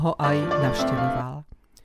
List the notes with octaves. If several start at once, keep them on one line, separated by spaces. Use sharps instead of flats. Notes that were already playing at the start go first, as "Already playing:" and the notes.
G2 D5
F3
D5
A3
C4 E5
F5